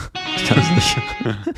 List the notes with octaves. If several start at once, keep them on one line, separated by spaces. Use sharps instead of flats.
F#4
D#4
F#3
C#4
G#4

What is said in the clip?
ich kann es nicht.